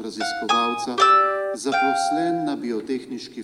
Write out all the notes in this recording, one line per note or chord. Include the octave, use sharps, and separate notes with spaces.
F5 F#5
G#5 D#6
G4 D5 E6
F5 G5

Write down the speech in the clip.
raziskovalca, zaposlen na biotehnički